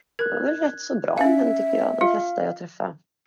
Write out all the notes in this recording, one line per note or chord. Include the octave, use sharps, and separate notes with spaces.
A#4 F#6 G#6
C#4 E5 F5
F4 F5